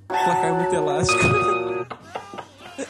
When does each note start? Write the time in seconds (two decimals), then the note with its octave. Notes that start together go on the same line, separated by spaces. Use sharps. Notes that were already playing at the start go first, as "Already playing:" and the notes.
0.10 F#3 F#4 A5
1.09 A#2 D#6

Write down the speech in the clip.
placar muito elástico.